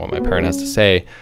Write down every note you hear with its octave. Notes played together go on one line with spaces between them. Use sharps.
F#4
B3
A#4
G3
C#4